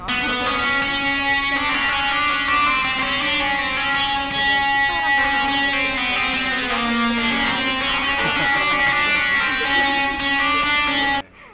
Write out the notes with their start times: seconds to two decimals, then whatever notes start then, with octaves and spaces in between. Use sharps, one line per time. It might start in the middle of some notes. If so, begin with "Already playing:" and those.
0.09 B3
0.46 C#4
0.82 C#4
1.56 D4
1.69 C4
1.74 C#4
1.88 D4
1.93 C#4
2.11 D4
2.29 C#4
2.48 D4
2.66 C4
2.85 C4
2.99 C4
3.03 C#4
3.21 D4
3.40 C#4
3.58 C4
3.77 C#4
3.95 C#4
4.32 C#4
5.18 C4
5.24 C#4
5.48 C#4
5.73 C4
5.97 B3
6.16 C4
6.34 C4
6.52 B3
6.71 A#3
7.18 D4
7.31 C#4
7.44 C4
7.81 C#4
8.18 D4
8.36 C#4
8.55 D4
8.73 C#4
8.87 C#4
8.91 D4
9.16 C#4
9.40 C4
9.65 C#4
9.83 C#4
10.20 C#4
10.39 D4
10.63 D4
10.88 C#4